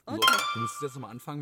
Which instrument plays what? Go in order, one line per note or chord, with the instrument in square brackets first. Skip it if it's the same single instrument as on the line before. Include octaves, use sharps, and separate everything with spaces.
[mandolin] C6
F6
C#6
D6